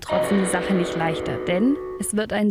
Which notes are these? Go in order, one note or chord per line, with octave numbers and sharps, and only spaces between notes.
F2 C3 D#3 F#4 D#5 A#5
F#4 A4 B4 D5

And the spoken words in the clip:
trotzdem die Sache nicht leichter, denn es wird ein